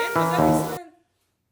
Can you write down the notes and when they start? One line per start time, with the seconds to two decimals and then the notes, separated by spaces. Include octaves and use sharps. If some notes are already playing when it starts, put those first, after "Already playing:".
Already playing: A#4
0.16 E3
0.39 D#2